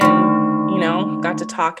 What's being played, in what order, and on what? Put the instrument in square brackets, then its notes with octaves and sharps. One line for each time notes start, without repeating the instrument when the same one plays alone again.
[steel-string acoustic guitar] D2 G2 D#3 [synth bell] A3 [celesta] C#6